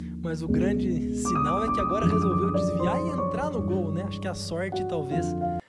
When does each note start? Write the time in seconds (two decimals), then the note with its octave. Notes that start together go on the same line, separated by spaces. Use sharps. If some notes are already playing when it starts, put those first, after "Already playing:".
Already playing: D#2 D3 F3
0.48 C#2 B2 G#3
1.25 D6
1.35 D#6
1.47 D6
1.57 D#6
1.68 D6
1.79 D#6
1.89 D6
2.00 F#2 D3 F3 G#3 D#6
2.10 D6
2.22 D#6
2.32 D6
2.43 D#6
2.54 D5 D6
2.79 C5 C6
3.08 D6
3.18 C#5 C#6
3.57 G2 E3 G#3
4.72 F#4 F#5
5.11 F2 D3 F3 F4 F5
5.41 F5